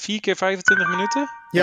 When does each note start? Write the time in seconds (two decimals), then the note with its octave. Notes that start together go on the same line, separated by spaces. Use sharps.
0.68 F#6
0.77 G6
0.86 D6
0.94 A#5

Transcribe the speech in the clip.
4 keer 25 minuten? Ja.